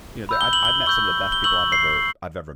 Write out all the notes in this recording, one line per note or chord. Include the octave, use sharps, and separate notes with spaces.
B5 E6 G6
G7
F#7
G7
C#6 E6 G6 G7
G7
C#6 E6 G6 F#7
C7